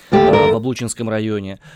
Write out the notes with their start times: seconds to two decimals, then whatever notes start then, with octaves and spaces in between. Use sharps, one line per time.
0.12 D#2 D3 A3 G4
0.33 A#4